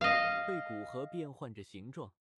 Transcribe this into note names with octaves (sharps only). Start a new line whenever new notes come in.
D#5 F5